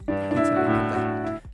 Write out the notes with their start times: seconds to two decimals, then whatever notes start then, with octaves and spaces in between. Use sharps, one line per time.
0.08 G2 D4
0.31 D4
0.37 E4
0.56 F#4
0.66 A2 E4
0.94 F#4
1.24 E4